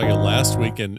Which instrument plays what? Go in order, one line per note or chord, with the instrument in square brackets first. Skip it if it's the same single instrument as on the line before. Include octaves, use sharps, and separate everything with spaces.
[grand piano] G#1 D#4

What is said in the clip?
you last week in